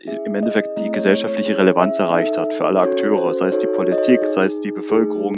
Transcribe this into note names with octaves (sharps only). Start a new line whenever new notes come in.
C#4 E4 G#4 E5
D#5
A3 C4 E4 G#4 D#5
C#5
C#5
C#5
C#4 E4 G#4 C#5
E5
D#4 A4 E5
C#4 F#4 A4 C#5
C5
D#4 F#4 A4 C#5
C#5
D#5
C#5
D#4 G#4
A3 D#4 G#4